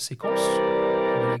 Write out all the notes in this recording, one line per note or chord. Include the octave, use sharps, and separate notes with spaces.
C3 E3 G3 A#4 D5